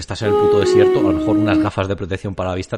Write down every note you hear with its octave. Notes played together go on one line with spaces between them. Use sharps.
G#4
F#4
D#4